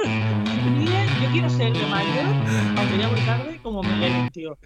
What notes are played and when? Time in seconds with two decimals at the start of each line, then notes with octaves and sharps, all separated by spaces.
0.06 A2
0.21 A2
0.32 G#2
0.46 A2
0.59 B2
0.79 G#2
0.86 A2
1.07 C#3
1.14 B2
1.74 E3
1.80 D3
1.95 E3
2.09 D3
2.22 C#3
2.40 A2
2.58 G#2
2.76 B2
2.90 G#2
3.03 A2
3.16 B2
3.84 G#2
4.02 B2